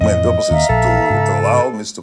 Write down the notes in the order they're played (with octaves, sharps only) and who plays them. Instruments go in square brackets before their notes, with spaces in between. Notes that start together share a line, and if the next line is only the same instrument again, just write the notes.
[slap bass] F2 A2 E3 [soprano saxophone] D#5
[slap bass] D#2 [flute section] E5 F5 A#5
[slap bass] A#1 [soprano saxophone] A4
[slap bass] G#2 C#3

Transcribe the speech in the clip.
main purpose is to allow Mr